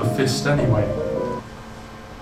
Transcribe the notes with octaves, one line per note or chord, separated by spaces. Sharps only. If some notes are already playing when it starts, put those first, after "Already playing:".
D#3 G#3 D#5 F5
D#3 F#3 A3 C5 D5
C5 D5
A#4 C5
B2 F#3 A#3 B4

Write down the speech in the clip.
a fist anyway.